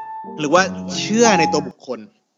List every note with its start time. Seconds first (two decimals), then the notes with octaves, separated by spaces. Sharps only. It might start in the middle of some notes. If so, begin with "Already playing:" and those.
Already playing: A5
0.24 G3 A#3
0.57 F#2
0.91 C#3 E3
1.25 F#2 G#5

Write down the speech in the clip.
หรือว่าเชื่อในตัวบุคคล